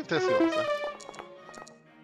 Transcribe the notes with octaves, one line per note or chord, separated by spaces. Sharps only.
F#4
C5
E4
D#5
D5